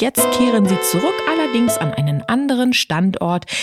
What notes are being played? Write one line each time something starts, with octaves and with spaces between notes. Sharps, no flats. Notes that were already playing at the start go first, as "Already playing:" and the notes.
B3 D#4 C5 E5
F#4 A4 C5
E5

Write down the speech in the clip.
Jetzt kehren sie zurück, allerdings an einen anderen Standort